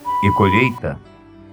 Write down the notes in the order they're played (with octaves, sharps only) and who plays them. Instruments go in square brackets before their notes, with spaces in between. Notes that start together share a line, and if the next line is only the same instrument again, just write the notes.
[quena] B5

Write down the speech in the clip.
e colheita,